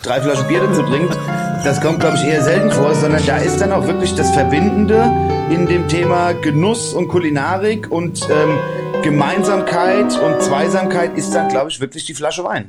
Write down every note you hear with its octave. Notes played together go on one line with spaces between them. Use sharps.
D3 D#5
G#3 C#5
D3 C5
F3 B4
D3 C#5
G#3
F3 F5
D3
D3 F#5
F3
D3 F5
D3
D3 D#5
G#3 D5
F3 B4
D3 A#4
F2 A4
D3
F2 F#4
G3
G3 F#4
F2
F2 G4
F2
G3 F#4
F2
D3 G4
F2
D3 A4
D3
F2 A4
D3
G#2 B4
G#2
D#3
D#3
D#3
D#3
G#2
G#2
G#2
F#3
G#2
D#3
F#3 C#5
C5
D#3 B4
C5
F#3
F#3
G3 C5
D#4
C#5
F#4
D#5
D#4
F#4 E5
B3
D#5
D#4
D5
F#4
G3 C#5
G3
F#4
D#4
G3
D#4 G4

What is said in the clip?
drei Flaschen Bier dazu trinkt, das kommt, glaube ich, eher selten vor, sondern da ist dann auch wirklich das Verbindende in dem Thema Genuss und Kulinarik und ähm, Gemeinsamkeit und Zweisamkeit ist dann, glaube ich, wirklich die Flasche Wein.